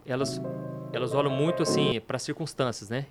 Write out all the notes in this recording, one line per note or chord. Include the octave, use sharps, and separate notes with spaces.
C3 D#3 F#3 C#5 E5
C5 D#5
A4 C#5
C5 D#5
C#5 E5
C5 D#5
D#3 F#3 A3 C4 C5 D#5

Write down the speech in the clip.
Elas elas olham muito assim para as circunstâncias, né?